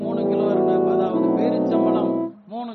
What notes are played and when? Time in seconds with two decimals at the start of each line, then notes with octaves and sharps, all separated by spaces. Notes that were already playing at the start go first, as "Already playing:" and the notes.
Already playing: A2 E3 G3 B3
0.21 G4
0.50 F#4
1.09 B2 F#3 A3 C4 D#4 E4
1.39 D#4
1.68 E4
1.97 E4